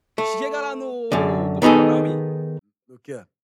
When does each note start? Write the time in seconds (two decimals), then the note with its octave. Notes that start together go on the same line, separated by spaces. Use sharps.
0.18 A3
1.12 F#2 D3
1.62 D#3 B3 D#4 G#4 A4